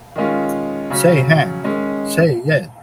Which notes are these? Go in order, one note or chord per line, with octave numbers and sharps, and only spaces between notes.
D#3 G#3 C#4 F4
C#3 F#3 C#4
D#3 G#3 C#4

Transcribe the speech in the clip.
Say hand. Say yeah.